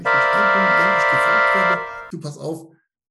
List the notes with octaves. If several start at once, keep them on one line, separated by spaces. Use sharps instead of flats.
A#4 C5 D5 E5 F5 B5